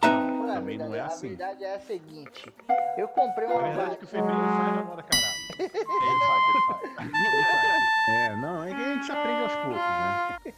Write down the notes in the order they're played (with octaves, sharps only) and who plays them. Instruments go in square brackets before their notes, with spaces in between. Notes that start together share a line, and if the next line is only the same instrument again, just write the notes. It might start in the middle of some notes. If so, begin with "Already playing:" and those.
[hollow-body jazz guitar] C4 D#4 B4 E5 A5 A#5
[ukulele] B4 F5 F#5
F#5
F4 B4 F5 A#5
E4 F#4 G4 C#5
[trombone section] F#3 G#3
[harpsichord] B5
[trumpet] C6
[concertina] A5
[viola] C#4
D4
F4